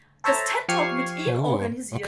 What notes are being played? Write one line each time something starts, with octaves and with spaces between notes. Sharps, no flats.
A4 C5 C#5 E5 A5 A#5
F3 G4 C#6 F6 G#6 C7